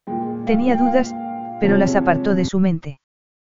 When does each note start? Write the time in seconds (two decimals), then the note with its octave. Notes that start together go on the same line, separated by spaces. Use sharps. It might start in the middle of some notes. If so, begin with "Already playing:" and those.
0.07 A#2 G#3 G5
0.47 F5
0.74 G5
0.85 F5
1.63 C3 F3 G#3 C#5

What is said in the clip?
Tenía dudas, pero las apartó de su mente.